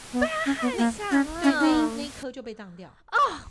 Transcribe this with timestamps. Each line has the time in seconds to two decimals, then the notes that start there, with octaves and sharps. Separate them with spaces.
0.13 B3
0.46 C#4
0.62 B3
0.78 A#3
1.11 C#4
1.44 C#4
1.60 D#4